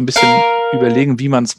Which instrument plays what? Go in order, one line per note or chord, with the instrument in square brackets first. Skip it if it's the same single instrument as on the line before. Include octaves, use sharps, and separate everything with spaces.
[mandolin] A#4 F5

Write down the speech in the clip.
ein bisschen überlegen, wie man es